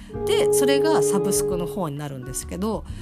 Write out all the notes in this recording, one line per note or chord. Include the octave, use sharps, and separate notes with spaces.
D3 G#4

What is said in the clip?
でそれがサブスクの方になるんですけど